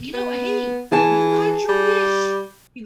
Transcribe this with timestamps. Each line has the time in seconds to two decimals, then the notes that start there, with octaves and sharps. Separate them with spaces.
0.14 B3
0.92 E3 G#4 G#5 A5
1.69 G3